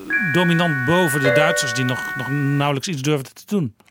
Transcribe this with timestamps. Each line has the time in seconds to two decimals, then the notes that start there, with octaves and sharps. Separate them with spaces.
0.10 F#4 G#6 D7
1.25 B4 D5